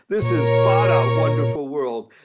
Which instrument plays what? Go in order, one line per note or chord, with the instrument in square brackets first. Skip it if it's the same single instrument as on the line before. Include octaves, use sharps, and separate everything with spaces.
[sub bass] A#2 [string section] A#4 C#5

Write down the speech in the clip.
This is Bhatta Wonderful World.